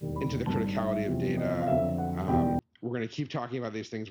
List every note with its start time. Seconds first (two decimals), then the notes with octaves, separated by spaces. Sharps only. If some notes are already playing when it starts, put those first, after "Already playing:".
Already playing: E1 D#2 D#3 G3
0.16 B5
0.46 G#1 G2 D#3 F#3 A5
0.77 E5
1.06 E2 C3 F3
1.37 D#5
1.60 F5
1.67 F2 D3 F#3 E5
1.98 F#5
2.28 E1 E2 B2 G3 G5